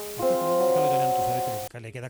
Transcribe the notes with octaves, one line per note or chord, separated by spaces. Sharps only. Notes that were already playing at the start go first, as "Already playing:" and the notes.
Already playing: G#3
C4 F4
F#3